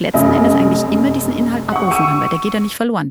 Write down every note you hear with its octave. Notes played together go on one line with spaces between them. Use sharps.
F1 F#2 D#5
F#5 C#6
C#6 E6 C#7 D#7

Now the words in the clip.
letzten Endes eigentlich immer diesen Inhalt abrufen kann, weil der geht ja nicht verloren,